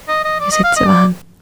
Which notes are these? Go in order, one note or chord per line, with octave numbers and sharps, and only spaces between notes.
D#5
D#5
D5
D#5
F5
D#5
D5